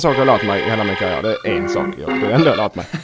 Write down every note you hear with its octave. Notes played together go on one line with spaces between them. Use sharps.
G#4 C5 G5 A#5 B5 G#6
D6 F6
G3 F4 F#4
C4 F#4 G#4 F5 A#5
C#5 D5 D6 E6 F6